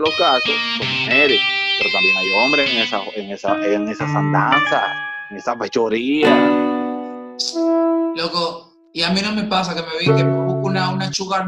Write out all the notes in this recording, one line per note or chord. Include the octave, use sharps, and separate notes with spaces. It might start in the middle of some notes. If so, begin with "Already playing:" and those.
D#5
A#3
C3
E5
G4
C5
B3
D#4
D3
D5
G#5
B3 D4 F#4
E4
C#3 F#4 A4 E5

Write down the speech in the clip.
los casos son mujeres, pero también hay hombres en, esa, en, esa, en esas andanzas, en esa fechoría. Loco, y a mí no me pasa que me vi que me busco una, una sugar